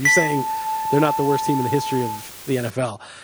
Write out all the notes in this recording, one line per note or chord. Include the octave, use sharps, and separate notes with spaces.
A5 B6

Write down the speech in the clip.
You're saying they're not the worst team in the history of the NFL.